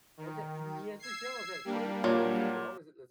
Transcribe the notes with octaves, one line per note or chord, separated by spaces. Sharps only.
D#3
E6 G#6 C7
G3 A#3 D4
A#2 F#3